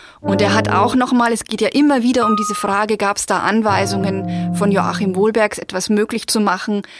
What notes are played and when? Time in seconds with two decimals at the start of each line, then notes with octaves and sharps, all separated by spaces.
0.24 G#2 F3 D4
0.65 G#3 A#3
2.22 D#6
3.68 G#2 B2 C4 F4
4.00 F3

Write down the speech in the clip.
Und er hat auch nochmal, es geht ja immer wieder um diese Frage, gab es da Anweisungen von Joachim Wohlbergs, etwas möglich zu machen,